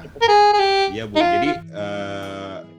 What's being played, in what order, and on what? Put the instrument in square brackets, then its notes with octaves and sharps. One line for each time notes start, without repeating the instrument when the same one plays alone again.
[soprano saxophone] A#4
G#4
G#4
G4
D#4
F4
F4